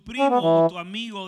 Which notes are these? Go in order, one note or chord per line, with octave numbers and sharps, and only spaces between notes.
C#4
B3
E3